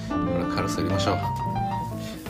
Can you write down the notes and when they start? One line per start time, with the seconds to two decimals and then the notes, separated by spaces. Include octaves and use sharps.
0.10 F2 D4
0.26 C4
0.43 D4
0.59 D4
0.75 G2 D4
0.91 D5
1.07 F5
1.23 A#5
1.39 A#2 A#5
1.55 G5
1.71 A#5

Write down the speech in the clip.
れはカルソ入れましょう。